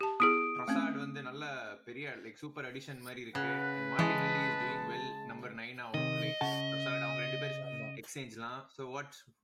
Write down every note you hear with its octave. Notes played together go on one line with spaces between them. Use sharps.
G4 A5
B3 E4 G#4 D#6 D7
A3 C4 C#4
C#3 B4 F#5
E3 G#3 A5
C3 D#3 D#5
C#3 F#5 A5